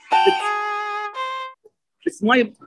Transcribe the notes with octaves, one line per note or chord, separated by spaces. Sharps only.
F#4 G5 A5
G#4
C5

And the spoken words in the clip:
it's it's my